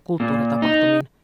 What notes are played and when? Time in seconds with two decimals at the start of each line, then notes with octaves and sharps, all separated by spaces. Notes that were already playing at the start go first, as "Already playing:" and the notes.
0.20 A#2
0.62 D#4